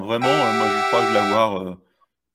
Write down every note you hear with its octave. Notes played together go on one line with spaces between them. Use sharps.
G4 E5 F#5 G5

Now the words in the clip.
Vraiment, moi, je crois que je l'avoir